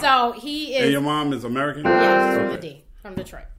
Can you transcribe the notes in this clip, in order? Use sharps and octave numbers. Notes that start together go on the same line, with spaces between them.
G3 C4 F4 A4 A#4 C5 F#6